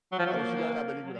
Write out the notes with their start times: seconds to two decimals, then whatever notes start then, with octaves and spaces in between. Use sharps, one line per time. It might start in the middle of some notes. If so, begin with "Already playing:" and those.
0.12 F#3
0.19 F3
0.26 F#3
0.33 A#3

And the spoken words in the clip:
La música Ah, de la Ah, película.